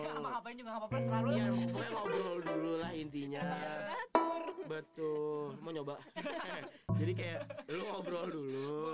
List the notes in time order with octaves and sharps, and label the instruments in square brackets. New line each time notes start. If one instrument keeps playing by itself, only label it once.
[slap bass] B2 [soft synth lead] A#3 [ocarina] C5
[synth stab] G4 A#4 B4
E4 G4 C5 D5 E5
B1
F3 G6
[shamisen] E4
[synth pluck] A2 E3 F#3